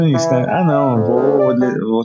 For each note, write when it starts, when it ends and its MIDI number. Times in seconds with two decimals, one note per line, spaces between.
0.13 0.41 52
0.47 0.70 80
0.70 0.91 76
0.94 1.14 41
1.15 1.36 38
1.39 1.53 74
1.61 1.70 55